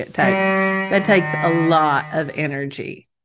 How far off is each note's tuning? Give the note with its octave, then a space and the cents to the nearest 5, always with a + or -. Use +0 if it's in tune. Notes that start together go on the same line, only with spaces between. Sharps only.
G3 -35
D#3 -35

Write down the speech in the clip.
it takes. That takes a lot of energy